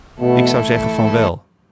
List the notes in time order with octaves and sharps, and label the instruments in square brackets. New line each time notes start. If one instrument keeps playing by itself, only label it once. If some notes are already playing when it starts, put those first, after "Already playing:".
[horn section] B2 [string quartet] E3 A3 E4 A4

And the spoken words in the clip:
Ik zou zeggen van wel.